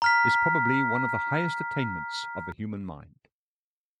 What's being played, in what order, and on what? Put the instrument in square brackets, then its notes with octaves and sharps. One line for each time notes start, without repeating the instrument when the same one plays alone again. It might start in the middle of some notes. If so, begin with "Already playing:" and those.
[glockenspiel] A#5 F6 B6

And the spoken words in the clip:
is probably one of the highest attainments of the human mind.